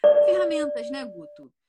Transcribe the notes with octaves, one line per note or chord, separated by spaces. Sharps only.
D5